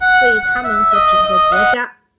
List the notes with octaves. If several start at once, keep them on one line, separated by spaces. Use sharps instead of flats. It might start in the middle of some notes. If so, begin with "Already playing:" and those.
Already playing: F#5
E5
D#5
D#5
F#5